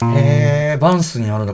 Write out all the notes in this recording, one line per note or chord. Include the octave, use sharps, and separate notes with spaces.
A#2